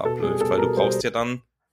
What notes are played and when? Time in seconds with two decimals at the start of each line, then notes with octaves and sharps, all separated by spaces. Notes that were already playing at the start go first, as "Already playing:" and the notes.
0.05 B2 A4
0.23 G3 G#4
0.40 B2 A4
0.58 B2 A#4
0.77 G3 C5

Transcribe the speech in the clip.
abläuft, weil du brauchst ja dann